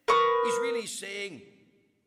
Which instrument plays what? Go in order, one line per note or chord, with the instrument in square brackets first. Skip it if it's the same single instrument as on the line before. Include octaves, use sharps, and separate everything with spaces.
[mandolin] A#4 B4 C#6 D#6